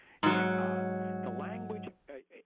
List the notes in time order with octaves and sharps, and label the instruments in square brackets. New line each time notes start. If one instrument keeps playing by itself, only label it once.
[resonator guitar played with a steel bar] G#2 F#3